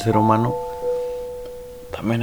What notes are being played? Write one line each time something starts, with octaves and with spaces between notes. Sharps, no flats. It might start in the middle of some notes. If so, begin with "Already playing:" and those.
Already playing: F5
A5
B4
B4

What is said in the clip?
ser humano, también